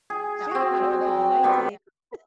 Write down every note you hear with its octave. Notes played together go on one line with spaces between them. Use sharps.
G#4
C4 F#4
D#3 G3 B3 C4